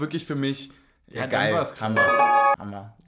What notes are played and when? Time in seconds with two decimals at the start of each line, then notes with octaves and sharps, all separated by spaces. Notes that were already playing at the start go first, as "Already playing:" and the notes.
1.96 C#5
2.08 D#6
2.19 G#5